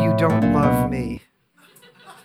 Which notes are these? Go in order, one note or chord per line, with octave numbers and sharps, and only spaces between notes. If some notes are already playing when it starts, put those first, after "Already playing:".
Already playing: A2 C3 F3 A3 C4
A2
C#2 A#2 C#3 F#3 A#3 D4
B2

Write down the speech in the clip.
you don't love me.